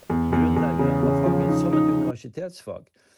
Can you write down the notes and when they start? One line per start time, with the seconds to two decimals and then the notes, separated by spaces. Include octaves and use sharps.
0.10 E2
0.32 E2
0.56 E2
0.79 C#3
1.03 C#3
1.25 F3
1.49 D#4
1.73 D#4